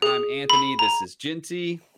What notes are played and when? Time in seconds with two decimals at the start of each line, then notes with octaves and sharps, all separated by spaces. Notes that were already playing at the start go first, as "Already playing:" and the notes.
0.02 G#4
0.50 B5
0.79 A#5